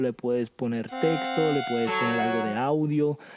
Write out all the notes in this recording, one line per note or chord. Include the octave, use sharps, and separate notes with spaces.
C4 F5 F#5
F#3 A4 C#5 G#6
F#5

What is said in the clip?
Le puedes poner texto, le puedes poner algo de audio,